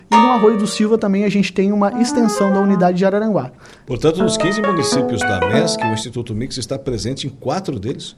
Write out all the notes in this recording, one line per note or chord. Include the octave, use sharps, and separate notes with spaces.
A#4 C#5 D5 D#6
B3
D4
G#4
C5
G4
G#3
A3
D#5
C#5
G#4
B3
F#5
B4
A3
A5